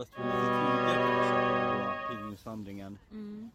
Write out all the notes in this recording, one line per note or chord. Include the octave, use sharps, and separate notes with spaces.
B2 G3 C#5 D#5